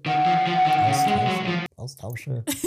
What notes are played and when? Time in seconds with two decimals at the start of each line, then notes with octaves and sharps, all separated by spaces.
0.06 D#3 F#5
0.26 F3
0.47 F3
0.66 D#3
0.87 C#3
1.07 G#3
1.27 F#3
1.47 F3